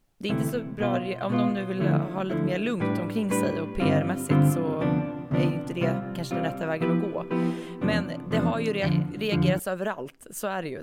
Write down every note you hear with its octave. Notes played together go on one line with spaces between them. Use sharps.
D2 C3 E3 A3 E4
B2 B3 F4
B2 B3 F4
D2 D3 F3 A3 E4
D2 D3 F3 A3 E4
A2 G3 D4 G4 B4
A2 G3 D4 G4 B4
G2 D3 G3 C4 F4
G2 D3 G3 C4 F4
D2 C3 F3 B3 D4
D2 C3 F3 B3 D4
C2 C3 G3 C4 F4
C2 C3 G3 C4 F4
F3 B3 E4 G4 B4
F3 B3 E4 G4 B4
E2 C3 F3 B3 D4
E2 C3 F3 B3 D4
F2 D3 F3
F2 D3 F3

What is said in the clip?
Det är inte så bra, om de nu vill ha lite mer lugnt omkring sig och PR-mässigt så är ju inte det kanske den rätta vägen att gå. Men det har ju re reagerats överallt, så är det ju.